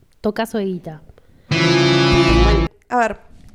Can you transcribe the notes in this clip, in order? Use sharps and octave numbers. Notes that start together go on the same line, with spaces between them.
C#3 E3 F3 G3
A1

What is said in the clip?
tocazo de guita. Sí, igual, a ver,